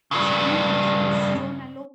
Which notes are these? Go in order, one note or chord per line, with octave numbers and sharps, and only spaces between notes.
G2 C#3